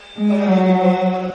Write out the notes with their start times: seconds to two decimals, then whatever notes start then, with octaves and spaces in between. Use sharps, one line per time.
0.17 G#3
0.48 F#3